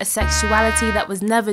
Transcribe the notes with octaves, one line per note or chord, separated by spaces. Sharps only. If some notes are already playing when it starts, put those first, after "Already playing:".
D2 D#4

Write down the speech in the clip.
a sexuality that was never